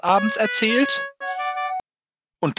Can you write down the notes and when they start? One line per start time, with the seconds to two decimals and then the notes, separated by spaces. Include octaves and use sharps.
0.17 C#5
0.43 B4
0.69 C#5
1.21 C#5 F#5
1.39 D5
1.56 D5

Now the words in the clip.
Abends erzählt. Und